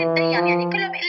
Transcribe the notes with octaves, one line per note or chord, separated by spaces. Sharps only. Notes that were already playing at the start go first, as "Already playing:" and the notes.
Already playing: E3
F3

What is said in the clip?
نتدين. يعني كله بيقول